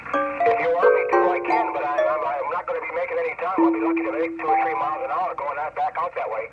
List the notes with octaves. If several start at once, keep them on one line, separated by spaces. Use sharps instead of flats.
D4 C#5 D6
F5
G4 A4 B4 C#5
F4 G#4 C#5 G5 A#5 C6
E4 F#5 A5
D#5
E4
G5